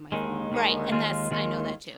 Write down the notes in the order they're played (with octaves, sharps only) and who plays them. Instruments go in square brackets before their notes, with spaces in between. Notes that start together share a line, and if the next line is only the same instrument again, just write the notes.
[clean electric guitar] D#2 D#3 G#3
D#2 D#3 G#3
D#2 D#3 G#3 F4
D#2 D#3 G#3 F4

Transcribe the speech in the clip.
my phone. Right, or- and that's I know that too.